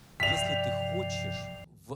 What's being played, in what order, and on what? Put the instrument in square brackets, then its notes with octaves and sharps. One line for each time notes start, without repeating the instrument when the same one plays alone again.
[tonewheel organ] G2 C3 F3 [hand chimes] D5 E5 G5 [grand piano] B6 F7